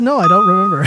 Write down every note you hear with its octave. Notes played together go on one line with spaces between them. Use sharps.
D#6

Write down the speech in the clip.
no, I don't remember.